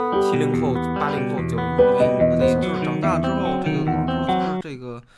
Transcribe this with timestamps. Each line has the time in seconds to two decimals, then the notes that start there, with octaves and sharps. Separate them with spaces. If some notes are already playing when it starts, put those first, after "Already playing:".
Already playing: B3 A4
0.12 G3 G4
0.33 B2
0.54 E2
0.76 B3
0.96 G3
1.17 B2
1.38 E2
1.58 B3
1.78 G3 B4
2.00 B2 D#5
2.20 E2 D#5
2.41 B3 C5
2.63 F#3
2.82 D#3
3.03 E2 E5
3.24 C4
3.45 F#3 G5
3.66 D#3
3.87 E2 F#5
4.08 C4
4.28 F#3 F#5